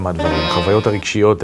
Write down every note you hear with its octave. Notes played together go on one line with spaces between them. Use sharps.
D4
D#4
F3